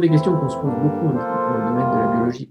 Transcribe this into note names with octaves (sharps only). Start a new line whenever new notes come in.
F2 E3 A3 C4 E4
G2 D3 G3 A#3 D4
F3 A#3 F4 A4 C5
F2 C3 G3 A#3 F4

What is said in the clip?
des questions qu'on se pose beaucoup dans le domaine de la biologie